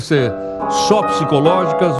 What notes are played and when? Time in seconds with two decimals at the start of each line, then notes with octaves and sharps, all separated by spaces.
0.17 G2 E5
0.60 E3 G#3 C#4
1.02 G2 D#5
1.23 E5
1.45 E3 G#3 C#4 E5
1.66 F5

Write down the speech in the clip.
ser só psicológicas